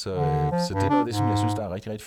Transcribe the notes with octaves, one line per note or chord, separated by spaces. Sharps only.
D3
F3
G2
D4
G#2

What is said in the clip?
Så, øh, så det er noget af det, som jeg synes, der er rigtig, rigtig